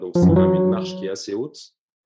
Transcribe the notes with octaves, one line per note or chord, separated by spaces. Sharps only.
F3
F#2
E3
F#3